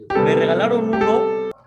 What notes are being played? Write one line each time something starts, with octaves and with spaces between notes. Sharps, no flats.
G4
C3 G3 B3 A4
G4
A4